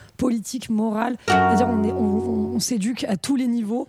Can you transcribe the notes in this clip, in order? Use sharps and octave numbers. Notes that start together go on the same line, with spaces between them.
F#2 F#4 A#4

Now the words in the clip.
politique, morale. C'est-à-dire on, est, on, on- on s'éduque à tous les niveaux.